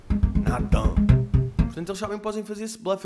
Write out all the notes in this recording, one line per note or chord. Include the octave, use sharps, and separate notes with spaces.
G#3
A#3
G#3
A#3
G#3
A#3
A#3
G#3
C3
C3
A#3